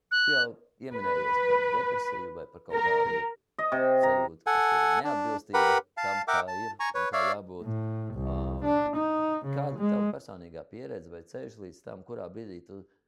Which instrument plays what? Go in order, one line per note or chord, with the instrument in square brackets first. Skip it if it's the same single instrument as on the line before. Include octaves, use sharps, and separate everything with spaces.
[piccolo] F#6
[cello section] B4
A#4
[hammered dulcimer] D#5
C3
A#5
[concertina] A4 F#5 G#5
D4
G4 A#4 B4 F#5 B5
F5 A5
A#4 E5 F#5 G5 D6
A5
G#5 A#5 C#6
B4 C#5
C#5 D5 E5 F5
[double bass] A2
C2
D4
D#4
C#3
G#3